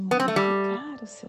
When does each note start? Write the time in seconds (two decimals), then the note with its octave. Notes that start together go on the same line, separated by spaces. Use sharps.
0.11 B3
0.20 C4
0.28 A3
0.36 G3